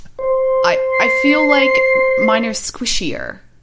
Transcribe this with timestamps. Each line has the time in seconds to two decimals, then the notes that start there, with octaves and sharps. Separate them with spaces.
0.19 C5
0.92 C7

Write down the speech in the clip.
I I feel like mine are squishier.